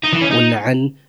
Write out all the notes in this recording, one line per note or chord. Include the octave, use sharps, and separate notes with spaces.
D#4
E3
C#4
D#4